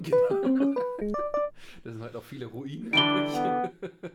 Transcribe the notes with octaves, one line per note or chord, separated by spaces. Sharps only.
B4
G4
C4
C#4
B4
G#3
D5
D5
D3 E3 G3 D4 D7 G7
B3